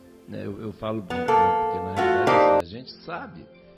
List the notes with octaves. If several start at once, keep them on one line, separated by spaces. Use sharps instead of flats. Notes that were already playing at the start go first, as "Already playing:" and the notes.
B3
A#3 A4
A3 F4 F#4
A#3 D4 D#4 G4 C5